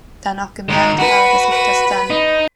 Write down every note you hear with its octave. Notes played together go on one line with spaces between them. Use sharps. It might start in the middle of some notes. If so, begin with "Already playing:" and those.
D#3 G#3 D#4
F#4 B4
B4
D#4